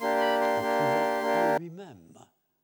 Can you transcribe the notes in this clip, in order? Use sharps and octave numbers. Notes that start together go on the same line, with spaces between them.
A#3 D4 G4 C6
C6
B5
C6
A#3 D4 G4
A#3 D4 G4